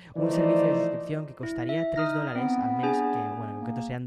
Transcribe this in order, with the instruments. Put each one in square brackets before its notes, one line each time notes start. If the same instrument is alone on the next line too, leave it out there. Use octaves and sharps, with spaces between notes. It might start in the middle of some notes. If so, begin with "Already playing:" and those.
[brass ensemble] E3 F3 A3 D#4 C5 D5
[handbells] E4
E5
[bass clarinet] D#4 [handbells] D#6 F6 A#6
[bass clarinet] B3 [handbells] C4
[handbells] D4 G#4 G#5
[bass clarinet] A#3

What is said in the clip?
un servicio de suscripción que costaría 3 dólares al mes, que bueno, en concreto serían